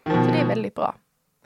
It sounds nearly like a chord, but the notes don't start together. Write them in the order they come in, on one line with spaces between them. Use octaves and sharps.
D#3 F3 B2